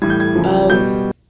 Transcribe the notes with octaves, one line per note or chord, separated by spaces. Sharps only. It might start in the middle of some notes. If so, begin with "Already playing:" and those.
A2 E3 G3 G#6
G6
G#6
F#2 C#3 F3
B2 G3 G6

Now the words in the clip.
of